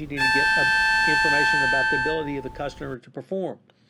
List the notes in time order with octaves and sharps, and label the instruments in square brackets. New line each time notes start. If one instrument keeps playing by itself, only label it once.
[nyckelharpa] A5 [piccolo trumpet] G6